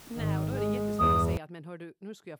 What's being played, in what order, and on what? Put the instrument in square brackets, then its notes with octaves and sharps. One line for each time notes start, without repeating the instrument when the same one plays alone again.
[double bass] G#1 D#3
G#3
[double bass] E2 G2 [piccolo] D#6